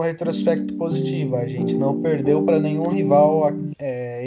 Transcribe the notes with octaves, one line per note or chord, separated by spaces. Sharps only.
G3 A#3 D4
D3 F3 C4 G4
F3 A#3 D4 G4
G3 D4 G4
E3 G3 D4 G4
D3 F3